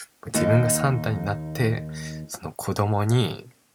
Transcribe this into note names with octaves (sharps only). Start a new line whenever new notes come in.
D#2 D#4